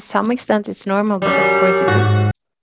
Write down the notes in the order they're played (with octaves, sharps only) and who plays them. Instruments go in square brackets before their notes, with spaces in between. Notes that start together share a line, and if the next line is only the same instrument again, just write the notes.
[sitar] F#2 G3
[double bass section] G#2 [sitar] F#4